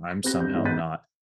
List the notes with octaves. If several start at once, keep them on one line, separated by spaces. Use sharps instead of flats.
C4 G4 F#6 A#6 G7
G2 G6
E2 G#2 B3 C#4
F#6 G6 A6 B6 D#7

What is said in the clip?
i'm somehow not